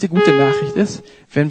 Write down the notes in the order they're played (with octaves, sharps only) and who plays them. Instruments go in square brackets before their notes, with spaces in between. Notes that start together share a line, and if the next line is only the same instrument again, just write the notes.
[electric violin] G#4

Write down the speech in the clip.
die gute Nachricht ist? Wenn